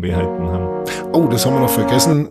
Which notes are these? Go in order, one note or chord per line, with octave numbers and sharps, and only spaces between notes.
D#3 F#3 A#3
D#3
D#3
F#2
F#2
F#2
A#3 C#4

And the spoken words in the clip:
behalten haben. Oh, das haben wir noch vergessen,